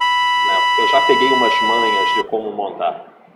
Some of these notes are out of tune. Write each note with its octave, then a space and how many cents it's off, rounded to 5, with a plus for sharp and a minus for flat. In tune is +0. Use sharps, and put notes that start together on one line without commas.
B5 +0 E6 +0